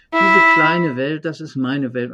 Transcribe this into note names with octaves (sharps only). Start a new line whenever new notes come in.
E4